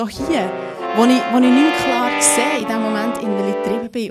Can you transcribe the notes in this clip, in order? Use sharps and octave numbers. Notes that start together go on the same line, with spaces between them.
C3 D#3 F#3
A2 F#3 A3 C4 F4
A#2 F#3 B3 D4 F4
D#3 G3 B3 D4
F3 A3 C#4
A3 D4 G4 B4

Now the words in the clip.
auch hier, wo ich, wo ich nicht mehr klar sehe, in dem Moment, in welchem ich getrieben bin.